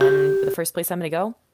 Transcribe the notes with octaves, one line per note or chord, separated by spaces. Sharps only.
G4